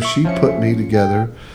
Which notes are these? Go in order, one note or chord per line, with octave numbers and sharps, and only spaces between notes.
E5 C#6
F3 C#4 E5 C#7
G5